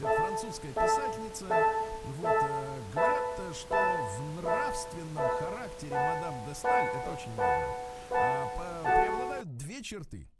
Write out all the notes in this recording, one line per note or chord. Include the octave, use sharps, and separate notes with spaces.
A4 E5 A5
A4 E5 A5
A4 E5 A5
A4 E5 A5
B4 E5 A5
B4 E5 A5
B4 E5 A5
B4 E5 A5
B4 F#5 A5
B4 F#5 A5
B4 F#5 A5
B4 F#5 A5
F#4 A4 F#5 A5